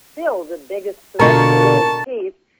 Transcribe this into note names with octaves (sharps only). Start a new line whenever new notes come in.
B2 D3 F4 A#4 A5 C#6